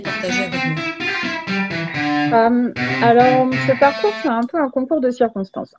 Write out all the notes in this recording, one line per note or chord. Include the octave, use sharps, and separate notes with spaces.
A3
B3
C4
E4
F4
G4
F4
E4
G3
E3
D3
B2
C3
D3
C3
A3